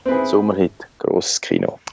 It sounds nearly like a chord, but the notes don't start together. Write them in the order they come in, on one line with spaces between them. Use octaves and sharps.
C4 B4 G#4 E4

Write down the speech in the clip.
Sommerhit, grosses Kino.